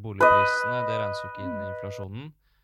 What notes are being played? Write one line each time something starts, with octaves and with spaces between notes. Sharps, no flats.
B4 D#5